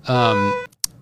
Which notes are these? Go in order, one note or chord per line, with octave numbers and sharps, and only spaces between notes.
B4